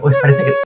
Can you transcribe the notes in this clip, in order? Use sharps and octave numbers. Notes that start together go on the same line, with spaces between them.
C#5
B4
C#5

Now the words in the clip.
o parece que